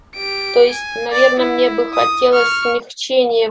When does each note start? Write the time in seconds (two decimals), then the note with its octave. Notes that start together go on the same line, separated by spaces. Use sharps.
0.16 G4 D7
0.71 G#5
1.11 D5
1.40 E4
1.94 D#6
2.33 C#6 F6